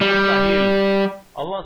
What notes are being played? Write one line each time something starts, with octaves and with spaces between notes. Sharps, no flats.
G3